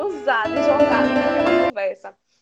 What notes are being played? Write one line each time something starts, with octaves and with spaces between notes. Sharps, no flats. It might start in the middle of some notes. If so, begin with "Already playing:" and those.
Already playing: G#4
E4
D4
D4
D4
C4
C4
D4
E4
E4
F4
E4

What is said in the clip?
usar, de jogar ali naquela conversa.